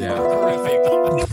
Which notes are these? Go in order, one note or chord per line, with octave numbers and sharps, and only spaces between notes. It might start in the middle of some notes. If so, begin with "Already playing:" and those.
Already playing: F4
D5
B3
E5
B3 E5
B3
F4